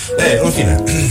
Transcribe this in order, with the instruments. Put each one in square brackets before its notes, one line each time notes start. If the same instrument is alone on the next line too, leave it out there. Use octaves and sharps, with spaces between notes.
[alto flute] B4
[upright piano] A3
[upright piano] B3 [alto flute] C#5
[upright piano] B2
[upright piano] G#2 [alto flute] E4
[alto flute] D#4
E4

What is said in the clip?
E, în fine.